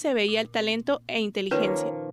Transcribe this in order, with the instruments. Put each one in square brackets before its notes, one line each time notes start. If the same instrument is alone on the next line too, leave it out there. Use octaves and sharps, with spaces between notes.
[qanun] D#3 F3 A#3 [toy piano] C#4 B4 [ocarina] C#5